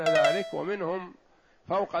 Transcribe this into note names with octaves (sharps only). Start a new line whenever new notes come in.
E5
D#5
E5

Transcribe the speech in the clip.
ذلك ومنهم فوق